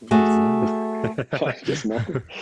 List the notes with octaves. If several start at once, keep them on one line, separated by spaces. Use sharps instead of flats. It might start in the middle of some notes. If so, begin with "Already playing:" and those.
A3 F#4 G#4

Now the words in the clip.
Pas 10 ans. ouais, quasiment.